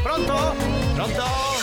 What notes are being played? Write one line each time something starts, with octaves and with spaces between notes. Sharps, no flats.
C#3 A#3 C#4 F4
D#5
C#5